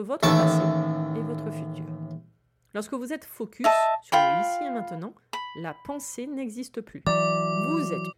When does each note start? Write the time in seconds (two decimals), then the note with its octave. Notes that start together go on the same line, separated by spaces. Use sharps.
0.23 A1 D#2 E5 A5 C#6 D6
3.64 D#5 E5 A5
4.12 F4 G5 B5
5.33 B5
7.07 E3 F#3 D5 D6